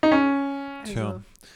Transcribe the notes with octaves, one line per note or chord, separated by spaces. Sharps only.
D#4
C#4